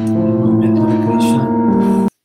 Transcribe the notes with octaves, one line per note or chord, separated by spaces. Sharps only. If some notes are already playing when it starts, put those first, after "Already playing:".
Already playing: A2
F3
A2
D#4
A#3
A#3
G3